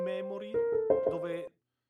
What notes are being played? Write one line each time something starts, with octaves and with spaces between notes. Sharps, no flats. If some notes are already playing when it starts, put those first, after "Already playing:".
Already playing: C5
A#4
A4
C5
C5